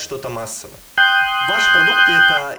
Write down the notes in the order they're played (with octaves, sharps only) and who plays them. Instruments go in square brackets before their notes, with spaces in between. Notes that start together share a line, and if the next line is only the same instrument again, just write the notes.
[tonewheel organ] G5 C6 D#6 F#6 G6